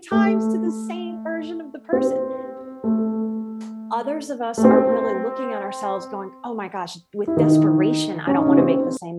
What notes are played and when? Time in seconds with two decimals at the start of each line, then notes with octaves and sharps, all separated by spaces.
0.12 A3
1.93 C4
2.84 A3
4.58 A3
4.64 C4
7.27 E4
7.37 D#3 D#4
8.27 C#4
8.37 D#4
8.46 C#3 C#4
8.57 C4